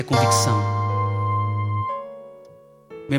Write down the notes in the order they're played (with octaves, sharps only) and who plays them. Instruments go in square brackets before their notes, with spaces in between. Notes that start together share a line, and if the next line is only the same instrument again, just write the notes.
[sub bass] G#2 [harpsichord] G3 A#3 [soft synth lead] C6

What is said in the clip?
é convicção. Meu